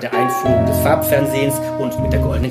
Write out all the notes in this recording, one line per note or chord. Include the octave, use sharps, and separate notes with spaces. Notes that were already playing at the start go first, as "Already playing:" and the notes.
F#4 C#5 G5
F2 A2 C3 C4 D#4 E5
B2
D1 D#2 C3